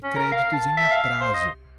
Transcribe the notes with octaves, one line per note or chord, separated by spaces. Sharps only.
C#4
A#4
F5
A5
E5
F5
C5
D#5